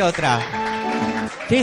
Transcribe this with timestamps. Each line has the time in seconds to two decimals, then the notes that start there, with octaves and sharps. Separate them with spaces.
0.24 A4 G#5
0.53 A3 A5 G6
0.83 A#3 D4 F#4
1.00 A2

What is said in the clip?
otra. Sí,